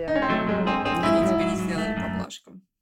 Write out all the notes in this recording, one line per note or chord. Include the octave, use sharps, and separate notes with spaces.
D#4
C#4
C4
F#3 A3
G#2 G#3
C4 G#4
C4 G#4
G#2 E4
G#2
F#3
G#2
A3
F#2